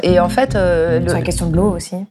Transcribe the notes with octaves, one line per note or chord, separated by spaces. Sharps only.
G#1 A#2 G#3 B3
E1 A1 C3
B2
E2 B2
G#1 B2
A1 E2 A2 F3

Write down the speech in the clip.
Et en fait... le... Sur la question de l'eau aussi.